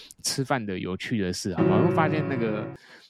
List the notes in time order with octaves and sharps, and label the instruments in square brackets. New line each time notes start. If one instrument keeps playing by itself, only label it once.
[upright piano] A1 G2 C#3 F3 F#3